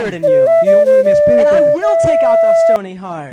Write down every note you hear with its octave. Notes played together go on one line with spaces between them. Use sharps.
D5
C5
E5
D5
C5
D5
E5